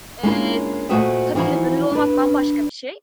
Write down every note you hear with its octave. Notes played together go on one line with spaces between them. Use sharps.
G#3 A#3 C#4 D4 E4 F4
A#2 A3 F#4 C5 D#5 E5
E3 F3 D#4 E4 F#4
D4 B4